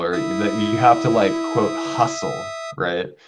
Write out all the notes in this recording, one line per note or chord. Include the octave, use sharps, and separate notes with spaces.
E4 E5 D#6